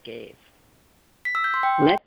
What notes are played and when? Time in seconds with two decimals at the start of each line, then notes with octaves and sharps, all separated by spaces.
1.25 B6
1.35 E6
1.44 G6
1.54 C6
1.63 G5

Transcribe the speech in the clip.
gave. Let